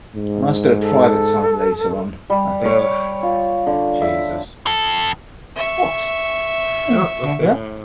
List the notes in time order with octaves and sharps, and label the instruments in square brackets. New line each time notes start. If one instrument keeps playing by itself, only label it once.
[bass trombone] G#2
[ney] A4
[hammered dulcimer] G3
C#5
F4
D3
E5
[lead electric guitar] F2 A4
[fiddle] E5 C#6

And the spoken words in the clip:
a nice bit of private time later on. I think. Uh, Jesus. what? No, Nothing wrong nothing. with that.